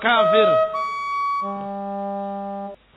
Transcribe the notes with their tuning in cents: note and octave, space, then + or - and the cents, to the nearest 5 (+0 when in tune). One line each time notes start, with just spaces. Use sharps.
D#5 +40
C#6 +35
G3 +25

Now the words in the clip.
kafir.